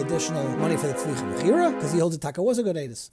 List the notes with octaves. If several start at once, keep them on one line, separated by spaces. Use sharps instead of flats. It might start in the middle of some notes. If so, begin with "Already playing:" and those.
Already playing: D#3 B3 D#4 G4
G#3 C4 F4 B4